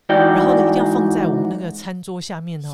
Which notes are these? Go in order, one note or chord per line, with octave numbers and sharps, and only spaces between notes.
G#2 E3 F#4 D5 G5